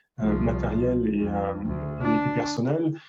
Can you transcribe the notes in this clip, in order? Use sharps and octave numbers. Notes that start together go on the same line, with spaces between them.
C2 F3
F2
D2
D4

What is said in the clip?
euh, matérielles et, euh, personnelles.